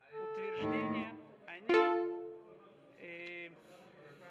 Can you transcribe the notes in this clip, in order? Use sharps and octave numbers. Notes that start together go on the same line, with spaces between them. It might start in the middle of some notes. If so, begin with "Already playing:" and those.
A4
D#2 A2 D#3
F4 A4